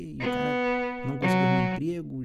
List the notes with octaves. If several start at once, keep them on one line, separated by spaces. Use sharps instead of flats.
B3
F#3